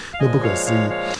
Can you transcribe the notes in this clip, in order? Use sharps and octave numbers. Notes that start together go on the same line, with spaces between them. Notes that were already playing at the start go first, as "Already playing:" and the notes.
F5
A#2 F3 G#3 D#5 G#5
C#5 F5
C#5 F5
C#5 F5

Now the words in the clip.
那不可思议。